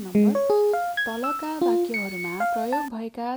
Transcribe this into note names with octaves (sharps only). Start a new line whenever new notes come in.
G#3
C#5
G#4
F5
G#6
E6
F4
C#7
F5
A5